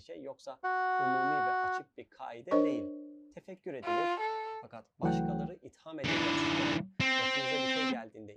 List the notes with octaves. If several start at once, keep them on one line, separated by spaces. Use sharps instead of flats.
F#4 F#5
D4 A#4 C5 C#5 D#5 C#6
F4
A4
C#2 E3 F#3 A3 F#5 G5
D3 E3
C4